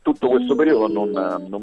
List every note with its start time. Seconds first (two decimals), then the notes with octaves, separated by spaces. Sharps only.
0.23 B3
0.49 A#4
0.69 E4
0.90 G#3
1.14 D4